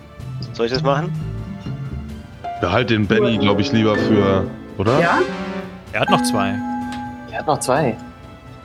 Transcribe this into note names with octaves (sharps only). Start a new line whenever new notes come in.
C3
A#2
D#3
A1
G3
C#3
D2
F5
D3 C#4 G#4
A1 A2 C3 A3 B3 A6
B3 C#4 B4 C5 D5
C#4 G4 C5
F#3 G3
B3 G#5 G6